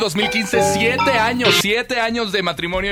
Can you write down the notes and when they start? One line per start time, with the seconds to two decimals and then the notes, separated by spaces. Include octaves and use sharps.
0.20 B4 G5
0.53 F#2 D3 G4 D5 G#5
0.98 A#5 E6 D7
1.45 F3 G#4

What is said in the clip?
2015. Siete años, siete años de matrimonio.